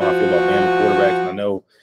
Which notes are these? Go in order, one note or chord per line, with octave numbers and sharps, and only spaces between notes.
F3 F#4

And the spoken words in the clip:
how I feel about Bama quarterbacks, and I know